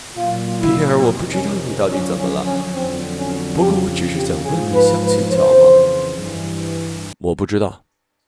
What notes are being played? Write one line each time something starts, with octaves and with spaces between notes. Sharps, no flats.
A#2 F#3 F4
E4
F2 C3 D#3
C#4
F#2 D3 F3 C#4
C#4
C#4
F2 D3 F#3 C4
C#4
F2 C#3 F3 G4
G4
G#2 F3 G#4
B4
B4
F2 C#3 E3 C5
G2 E3